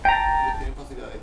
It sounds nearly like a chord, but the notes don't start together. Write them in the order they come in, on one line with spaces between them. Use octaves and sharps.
G5 A#5 A5